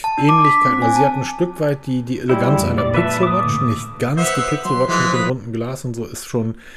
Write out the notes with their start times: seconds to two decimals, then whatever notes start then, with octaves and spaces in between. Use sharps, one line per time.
0.04 A5
0.18 D4
0.29 D6
0.45 B6
0.67 C4
0.82 G#5
0.96 A5
2.29 G3 G#3 E4
2.55 A1 F2
2.78 A#2 G#3 D5
2.94 B4 E5 A5
3.23 D6 D#6
3.44 A2 D3 A3
4.17 B3 C5 E5
4.65 F#3 C6
4.88 E3 F3 G#3
5.13 B5 D#6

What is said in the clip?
Ähnlichkeit oder sie hat ein Stück weit die, die Eleganz einer Pixel Watch. Nicht ganz die Pixel Watch mit dem runden Glas und so ist schon,